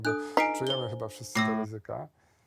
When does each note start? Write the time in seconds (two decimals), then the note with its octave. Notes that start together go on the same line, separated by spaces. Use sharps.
0.05 D4 A4 D#6 F#6
0.37 D#4 F4 B4 G#5 B6 C7 D7
0.67 C5 G7
1.35 A2 D6 E6 A#6 C7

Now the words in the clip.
Bo czujemy chyba wszyscy te ryzyka